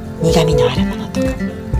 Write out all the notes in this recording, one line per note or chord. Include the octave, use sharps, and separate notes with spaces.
E2 B2 A4 B4